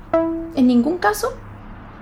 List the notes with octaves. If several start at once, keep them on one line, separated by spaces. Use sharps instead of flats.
E4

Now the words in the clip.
¿En ningún caso?